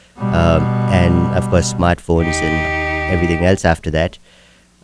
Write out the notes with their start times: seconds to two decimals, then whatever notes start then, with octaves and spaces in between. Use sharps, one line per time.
0.18 B2 G3
2.18 D#2 D#4 G4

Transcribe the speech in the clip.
Um, and of course, smartphones and everything else after that.